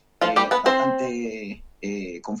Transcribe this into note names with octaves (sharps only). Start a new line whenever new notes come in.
F3 F4
G3 G4
B3 B4
C4 C5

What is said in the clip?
eh, bastante eh,